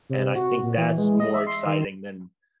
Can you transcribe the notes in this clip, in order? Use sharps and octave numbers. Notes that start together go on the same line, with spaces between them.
C3
F#4
A#2
E3
G#3
D#5
E5
C6
D#3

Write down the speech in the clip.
And I think that's more exciting than